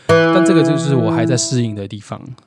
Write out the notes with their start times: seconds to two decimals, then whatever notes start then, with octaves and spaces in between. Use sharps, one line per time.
0.09 E3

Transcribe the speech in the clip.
但这个就是我还在适应的地方，